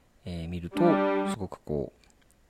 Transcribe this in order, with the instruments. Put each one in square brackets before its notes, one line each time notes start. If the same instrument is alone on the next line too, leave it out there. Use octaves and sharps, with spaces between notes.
[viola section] G3 [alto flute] D4